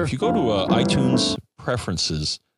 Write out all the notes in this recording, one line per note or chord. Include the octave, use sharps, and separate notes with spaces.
F1 F2 D3 F5
G1 F2 E3 G3 B3
D3 A3 C4